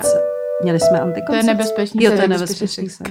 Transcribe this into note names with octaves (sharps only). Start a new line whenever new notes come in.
B4 D5
E5
A4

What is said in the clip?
epizoda. Měli jsme to je nebezpečný Jo, to je nebezpečný sex.